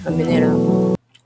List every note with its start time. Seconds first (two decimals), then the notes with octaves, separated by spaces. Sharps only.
0.08 E2
0.28 B2 F#3 A3
0.46 E2
0.66 B2 F#3 A3